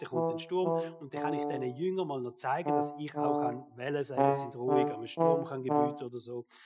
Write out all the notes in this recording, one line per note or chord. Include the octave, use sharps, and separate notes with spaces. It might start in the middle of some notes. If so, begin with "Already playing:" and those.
E3
E3
D3
D3
D3
C#3
D3
E3
D3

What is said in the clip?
dann kommt ein Sturm, und dann kann ich diesen Jüngern mal noch zeigen, dass ich auch an Wellen sagen, sind ruhig, am Sturm kann gebieten oder so.